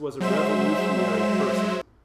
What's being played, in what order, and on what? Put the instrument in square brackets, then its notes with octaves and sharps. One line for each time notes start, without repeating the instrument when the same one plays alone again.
[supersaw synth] F#3 G#3 C5 E5 E7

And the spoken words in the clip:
was a revolutionary person